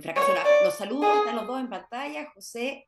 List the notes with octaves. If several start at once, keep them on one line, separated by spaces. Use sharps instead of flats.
C#5
D5
G#4